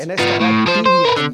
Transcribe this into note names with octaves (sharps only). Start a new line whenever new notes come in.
B3 F4
A2
F3 C5
C5
A#4 B4
D3